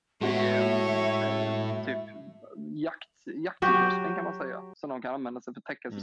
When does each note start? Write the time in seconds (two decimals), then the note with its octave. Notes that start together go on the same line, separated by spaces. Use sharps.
0.21 A2 G#3 F#4 C#5 E5
3.62 F#3 F#4 G4